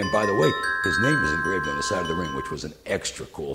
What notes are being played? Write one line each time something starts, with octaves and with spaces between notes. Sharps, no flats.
C6 A6
A6
C6 A#6
E6 A6
G6 G#6
E6 G#6
G6
C6
G6
C6
C6
C6
C6
C6
C6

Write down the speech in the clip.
And by the way, his name is engraved on the side of the ring, which was an extra cool